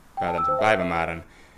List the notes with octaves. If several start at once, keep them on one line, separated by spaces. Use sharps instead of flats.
G5
A5
E6
C5
E5